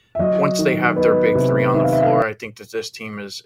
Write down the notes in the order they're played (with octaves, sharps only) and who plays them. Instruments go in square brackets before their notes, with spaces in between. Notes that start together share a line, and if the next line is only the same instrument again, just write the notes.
[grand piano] E5
F#3 D#5
D#3
B3 D#5
C3
D#3 E5
F5
E5
F5